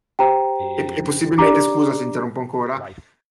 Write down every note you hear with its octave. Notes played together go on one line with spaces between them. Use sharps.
G4 C5 G5 A#5
D4 G4 D5 A#5 D6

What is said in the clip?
E... E, e, possibilmente, scusa se interrompo ancora, Vai.